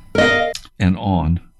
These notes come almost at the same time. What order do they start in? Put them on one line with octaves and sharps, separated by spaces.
A#4 D#5 F5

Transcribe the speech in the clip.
and on